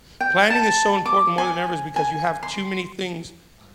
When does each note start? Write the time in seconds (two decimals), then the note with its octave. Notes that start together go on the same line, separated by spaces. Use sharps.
0.21 G5
0.50 A5
1.06 D6
1.38 G#5
1.96 G#5
2.43 C6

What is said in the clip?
Planning is so important more than ever is because you have too many things